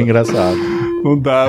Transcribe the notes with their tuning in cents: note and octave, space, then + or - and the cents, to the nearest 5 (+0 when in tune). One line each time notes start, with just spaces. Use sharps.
F4 -30